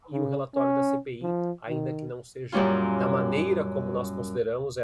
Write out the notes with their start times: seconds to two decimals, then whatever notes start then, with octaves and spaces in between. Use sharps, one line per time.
0.13 C#3
0.55 C#4
1.22 F3
1.69 D#3
2.52 F#2 A#2 G3 C#4 F4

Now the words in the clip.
E o relatório da CPI, ainda que não seja da maneira como nós consideramos, é